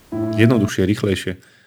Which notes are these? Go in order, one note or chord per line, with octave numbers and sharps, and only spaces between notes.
A2 E4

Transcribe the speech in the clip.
jednoduchšie, rýchlejšie,